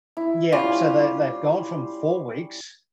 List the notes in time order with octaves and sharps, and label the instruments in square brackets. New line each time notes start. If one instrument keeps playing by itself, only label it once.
[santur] E4
[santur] G3 C#4 [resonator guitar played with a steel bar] F4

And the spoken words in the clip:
Yeah. So they, they've gone from four weeks